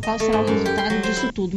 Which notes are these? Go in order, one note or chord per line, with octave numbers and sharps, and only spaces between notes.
D#5
A3
G#2
F#2
G4
C6
F#3
C5
E4